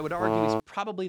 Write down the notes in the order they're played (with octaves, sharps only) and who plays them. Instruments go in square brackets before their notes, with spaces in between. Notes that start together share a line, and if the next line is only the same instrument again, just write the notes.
[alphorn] A2